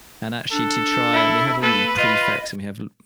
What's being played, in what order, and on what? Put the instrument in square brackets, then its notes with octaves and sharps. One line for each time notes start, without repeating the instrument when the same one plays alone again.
[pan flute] D4 [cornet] A4
[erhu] E4
[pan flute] A#3 [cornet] A4 [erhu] B4
[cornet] F4 [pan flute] D#5